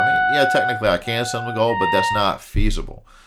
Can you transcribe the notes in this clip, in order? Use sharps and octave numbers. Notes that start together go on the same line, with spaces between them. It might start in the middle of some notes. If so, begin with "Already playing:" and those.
Already playing: F#5
F#5
A#5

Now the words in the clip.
I mean, yeah, technically I can send them gold, but that's not feasible.